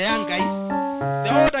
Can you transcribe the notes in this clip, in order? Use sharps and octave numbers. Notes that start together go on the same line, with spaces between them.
D4 C#6
G3 A#5
C#4 A5
C#3
C#4 F5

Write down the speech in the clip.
young guys? The older